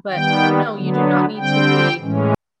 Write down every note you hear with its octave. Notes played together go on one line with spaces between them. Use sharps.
D#3 G3 B3 G5
D3 F#3 B3
D3 G3 C4 G5
A2 E3 G#3 C#4